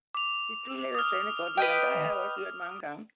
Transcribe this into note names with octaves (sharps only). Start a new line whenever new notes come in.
D6 F7
D#6 F6
B4 D#5 G5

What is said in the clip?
Det du hedder Sande godt i ham. Der har jeg også hørt mange gange.